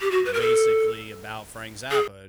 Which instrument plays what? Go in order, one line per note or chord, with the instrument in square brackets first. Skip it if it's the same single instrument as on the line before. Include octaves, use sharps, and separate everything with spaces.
[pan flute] G4
F#4
B4
A#4
A4
G#4